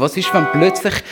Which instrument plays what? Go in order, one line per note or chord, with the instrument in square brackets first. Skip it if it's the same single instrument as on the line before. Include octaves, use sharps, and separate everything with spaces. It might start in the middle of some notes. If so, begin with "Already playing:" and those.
[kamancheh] G4 [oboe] B4 [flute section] E5 F#5 [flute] C#6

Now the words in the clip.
Was ist, wenn plötzlich